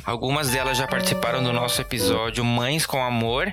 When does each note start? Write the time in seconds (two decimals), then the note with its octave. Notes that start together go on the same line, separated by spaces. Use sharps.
0.48 A5
0.88 F#3 D5
1.25 E3
2.00 F#2 B4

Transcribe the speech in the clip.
Algumas delas já participaram do nosso episódio Mães com Amor.